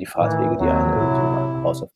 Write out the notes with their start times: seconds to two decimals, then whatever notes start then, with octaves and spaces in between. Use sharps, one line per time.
0.16 A2 D#3 E3
0.58 D#2 F#3 C4
0.97 C3 E4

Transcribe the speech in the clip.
die Fahrtwege, die einen irgendwie raus auf